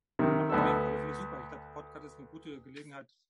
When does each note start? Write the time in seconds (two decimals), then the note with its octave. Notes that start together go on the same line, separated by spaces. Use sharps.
0.19 C3 D#3
0.50 D2 B3 A4 E6